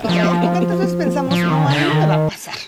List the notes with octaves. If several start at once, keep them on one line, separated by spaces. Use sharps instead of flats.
F3
F3
D#3
C3
D3
D#3